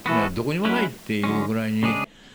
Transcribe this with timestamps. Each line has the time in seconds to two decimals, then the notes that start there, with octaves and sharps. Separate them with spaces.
0.06 E3 B3 F#4 A4
0.65 F#3 G#3 C#4 E4 B4
1.24 D3 F#3 G#3 C#4
1.83 C#3 F#3 G#3 D4 G#4